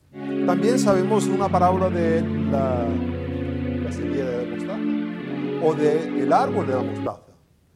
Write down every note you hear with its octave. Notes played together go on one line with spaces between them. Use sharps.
C#3 G#3 C#4 F#4
F#2 D3 F3 A3
F2 C#3 F3 B3
F3 A3 D4
C#3 F#3 B3 D4 G#4
G#2 F#3 C#4 G#4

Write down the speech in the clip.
También sabemos una parábola de la, la semilla de la mostaza o del el árbol de la mostaza.